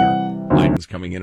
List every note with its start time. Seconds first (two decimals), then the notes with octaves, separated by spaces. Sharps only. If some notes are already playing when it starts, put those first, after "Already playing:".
Already playing: C3 E3 G3 F#5
0.50 D2 C3 D#3 F#3 A#3